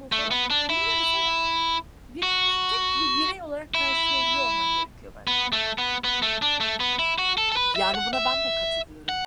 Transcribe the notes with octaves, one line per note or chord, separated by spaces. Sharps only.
A3
B3
D4
E4
F#4
E4
B3
A3
B3
B3
A3
D4
A3
B3
E4
F#4
A4
A4
B4
E5
F#5
E5
F#5